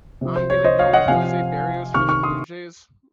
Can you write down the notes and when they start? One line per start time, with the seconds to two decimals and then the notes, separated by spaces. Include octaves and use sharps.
0.21 C3 F3
0.36 C5
0.50 C#5
0.64 C5 D#5
0.79 C#5 F5
0.93 D#5 F#5
1.08 C3 F3 F5 G#5
1.94 C3 D#3 C#6 F6
2.09 C#6 F6
2.23 C6 D#6